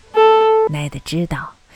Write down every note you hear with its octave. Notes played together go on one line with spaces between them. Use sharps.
A4